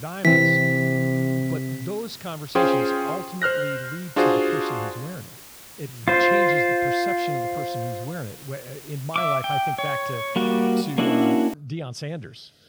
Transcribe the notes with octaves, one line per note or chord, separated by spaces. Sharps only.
C3 E3 C4 B6
C#4 F4 G#4 C5 G5 C6
C5 F6 F#6 A#6
D4 F4 F#4 G#4 C5
F4 C5
E5 D6
G5
C#5
G3 A#3 F#4
A#3 C#4 D4 E4 F#4